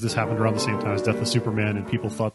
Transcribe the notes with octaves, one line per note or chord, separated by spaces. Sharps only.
D#3 G3
A2 A#4 D5
G3 A#3 A#4 D5
C3 A4 C5
G3 A#3 D#4 G4
F#2 D4 F#4
D3 G3 A#3
A#2
G3 A#3
A#2
A3
F#2
D3 A3